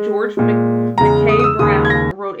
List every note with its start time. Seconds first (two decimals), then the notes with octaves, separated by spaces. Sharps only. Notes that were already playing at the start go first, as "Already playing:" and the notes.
Already playing: G#3
0.37 A#2 G#3
0.98 E2 C#3 G#3 A#5
1.29 D#6
1.39 D#6
1.44 E6
1.59 D#2 C#3 G#3 D#6
1.85 G#6
1.90 A#6